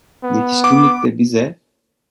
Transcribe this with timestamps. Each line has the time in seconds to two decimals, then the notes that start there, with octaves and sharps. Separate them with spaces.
0.24 B3
0.64 D6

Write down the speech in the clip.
yetişkinlikte bize